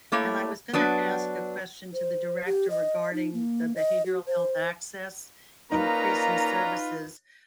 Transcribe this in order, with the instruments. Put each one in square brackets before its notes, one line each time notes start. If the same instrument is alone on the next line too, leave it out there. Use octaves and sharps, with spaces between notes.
[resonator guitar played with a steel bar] A3 A#3 E4 C#5
F#3 B3 D4 B4
[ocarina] C5
G4
D#5
D#4
A#3
D#5
F#4
C5
[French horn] A#3 [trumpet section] C#4 D5 A#5 [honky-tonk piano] D#4 [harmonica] F4 B4